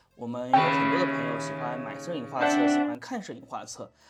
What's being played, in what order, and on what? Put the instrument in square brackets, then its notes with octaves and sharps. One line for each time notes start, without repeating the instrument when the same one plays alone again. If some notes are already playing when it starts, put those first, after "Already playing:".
[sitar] D#2 C#3 C#4 [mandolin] B4 E5 [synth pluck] G5
[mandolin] C4 E5 F#5 [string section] D4